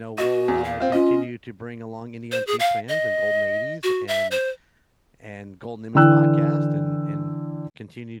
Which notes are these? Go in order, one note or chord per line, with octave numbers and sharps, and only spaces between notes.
F#4 D#5
E2
F5
C4 F4
C#4 F4 D#5
C5
G#4
F5
D#5
F#4
E5
C5
D3 E3 G5 E6 F#6